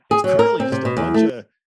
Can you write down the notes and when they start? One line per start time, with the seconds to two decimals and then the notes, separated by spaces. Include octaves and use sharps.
0.11 G#4
0.24 F#3
0.39 A#4
0.60 C4
0.72 C3
0.85 B2
0.97 E2
1.14 A3